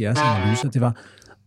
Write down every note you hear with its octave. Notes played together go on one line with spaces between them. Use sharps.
D3
B2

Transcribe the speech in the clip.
jeres analyser, det var,